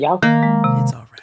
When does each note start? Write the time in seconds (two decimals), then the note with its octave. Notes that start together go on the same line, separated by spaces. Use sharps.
0.23 D#3 A#3
0.43 G#3
0.64 C3